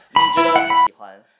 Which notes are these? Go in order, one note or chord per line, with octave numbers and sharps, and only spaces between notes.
B5
E4
F#5
B5